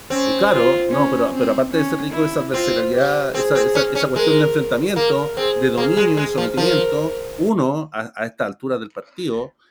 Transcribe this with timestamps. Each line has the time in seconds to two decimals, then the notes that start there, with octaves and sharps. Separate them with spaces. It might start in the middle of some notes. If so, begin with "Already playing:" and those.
0.10 C4 C#4
0.52 F4
0.91 C#4
1.32 C4
1.72 C#4
2.13 E4
2.53 C4 F4
2.94 G4
3.34 C4 G#4
3.55 C4
3.75 C#4
3.95 C#4
4.15 G#3 A#4
4.96 A#3 A#4
5.37 C4 G#4
5.77 A#3 G#4
5.97 G#3
6.17 G#3
6.38 F3
6.57 F3 A#4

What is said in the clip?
Claro, no, pero, pero aparte de ser rico, esa adversarialidad, esa, esa, esa cuestión de enfrentamiento, de dominio y sometimiento, uno, a, esta altura del partido,